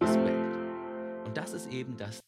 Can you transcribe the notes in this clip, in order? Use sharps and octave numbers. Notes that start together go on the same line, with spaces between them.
C3 F3 A3 C4